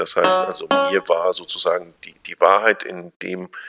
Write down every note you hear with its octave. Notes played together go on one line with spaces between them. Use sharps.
F#3
C#4